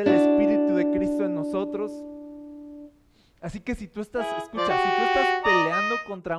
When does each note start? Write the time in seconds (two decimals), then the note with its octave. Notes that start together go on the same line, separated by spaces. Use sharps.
0.06 D4 E4 F#4 D5
4.17 E4 G#4
4.57 F3 D5
4.69 F#4 G4
5.44 D5 D#5 A#5
5.71 D#5